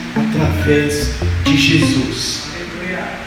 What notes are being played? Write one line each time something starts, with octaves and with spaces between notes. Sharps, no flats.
A3
F2
F#6
G#6
B1
F2
C#4
C4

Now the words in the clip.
através de Jesus.